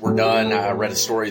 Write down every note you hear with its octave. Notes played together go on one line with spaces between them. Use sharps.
A2 F#3 A4
G4
A4
B4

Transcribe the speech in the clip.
were done, I read a story